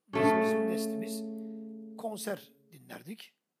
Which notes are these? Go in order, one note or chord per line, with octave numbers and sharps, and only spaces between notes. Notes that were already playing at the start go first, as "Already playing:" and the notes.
C#3 A3 C#4